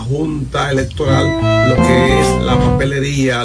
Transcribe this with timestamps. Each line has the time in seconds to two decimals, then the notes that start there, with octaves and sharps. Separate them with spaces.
1.07 F#2 C#3 E4 B6
1.42 A2 E5
1.78 E2 F3 A3 A#3 C5
2.09 B1 G4
2.50 G#1 D3 B3